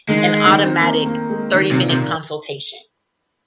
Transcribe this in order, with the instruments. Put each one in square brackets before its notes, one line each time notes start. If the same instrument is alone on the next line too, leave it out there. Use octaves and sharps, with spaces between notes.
[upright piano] D#3 [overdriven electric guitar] G#3
[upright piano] D#3
C4
A#3
A#3
G#3
D#3
[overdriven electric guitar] C3
[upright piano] A#2
[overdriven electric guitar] C3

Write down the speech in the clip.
an automatic 30 minute consultation.